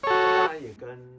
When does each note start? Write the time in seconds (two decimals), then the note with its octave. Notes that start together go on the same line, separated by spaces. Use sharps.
0.03 C#5
0.07 A4
0.10 F#4